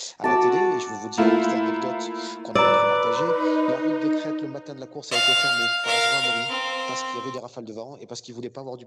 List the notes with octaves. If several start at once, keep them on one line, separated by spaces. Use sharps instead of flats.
F#4 A5 D6 E6
A3 A#3 E4 F4
B4 D5 A#5 E6
D#4
F5
A#4 F5
C4